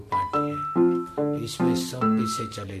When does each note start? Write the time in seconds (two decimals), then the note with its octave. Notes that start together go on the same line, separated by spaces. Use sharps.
0.12 B5
0.33 D3 E6
0.75 F3 C4 F4
1.18 D3
1.59 F3 C4 F4
2.01 A2 E6